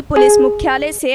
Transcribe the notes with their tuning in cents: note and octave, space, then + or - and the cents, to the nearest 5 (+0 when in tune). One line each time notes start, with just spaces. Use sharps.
G#4 +0 G#5 +20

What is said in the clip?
पुलिस मुख्यालय से